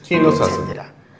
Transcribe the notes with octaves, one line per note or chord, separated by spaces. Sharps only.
F#2 D#3 A#3 C5
C#5
C5
C5